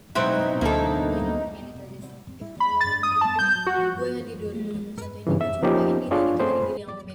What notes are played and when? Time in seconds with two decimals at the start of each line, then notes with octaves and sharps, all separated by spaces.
0.15 B2 F#3 C4 D#4 E4
0.61 D2 A#3 E4 A4
2.60 B5
2.81 A6
3.03 D#6
3.21 A5
3.39 G6
3.67 F#4
5.27 G2 C#3 E3
5.41 E5
5.63 F3 A#3 C4 C#4 D#4 G4
6.11 D4 F4 G#4 C#5
6.40 A3 C4 G#4 C5